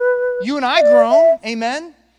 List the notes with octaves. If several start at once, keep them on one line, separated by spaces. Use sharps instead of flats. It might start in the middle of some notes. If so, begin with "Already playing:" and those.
Already playing: B4
E5
D5
E5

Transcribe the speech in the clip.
you and I groan, amen.